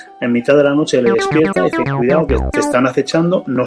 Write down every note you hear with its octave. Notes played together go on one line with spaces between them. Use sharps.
G3
G4
D3
G3
F#4
E4
C#3
F3
C2
D4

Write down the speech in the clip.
en mitad de la noche le despierta y dice, cuidado, que te están acechando, no